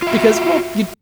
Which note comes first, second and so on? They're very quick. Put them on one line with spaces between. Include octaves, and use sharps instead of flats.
F4 E5 F#4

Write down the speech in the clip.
because, well, you